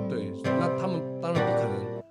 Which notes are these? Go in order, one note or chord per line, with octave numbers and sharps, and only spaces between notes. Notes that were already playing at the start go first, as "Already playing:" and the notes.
Already playing: A2 G3 C4
C3 G3 C4
A#2 G3 D4 F#4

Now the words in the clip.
对，那他们当然不可能。